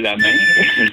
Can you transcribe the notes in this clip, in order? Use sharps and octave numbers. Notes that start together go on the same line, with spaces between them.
A6